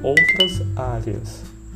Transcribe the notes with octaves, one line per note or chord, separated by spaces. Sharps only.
B6
C7
F#7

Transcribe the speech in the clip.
outras áreas.